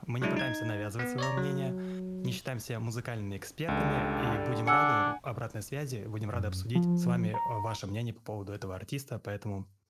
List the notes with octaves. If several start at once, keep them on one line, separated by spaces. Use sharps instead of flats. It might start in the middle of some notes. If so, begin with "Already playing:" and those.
F#3 G#3 D4 E4
D#4 G#6
B3
C#5 D5 A#5
F#3
C#2 D3 G3
D4 F#5 G#5 E6 C#7
F#2
F3
A#5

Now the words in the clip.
Мы не пытаемся навязывать свое мнение, не считаем себя музыкальными экспертами и будем рады обратной связи, будем рады обсудить с вами ваше мнение по поводу этого артиста, поэтому